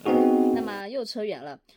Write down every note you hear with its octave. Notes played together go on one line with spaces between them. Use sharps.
B3 C4 D#4 F#4 G#4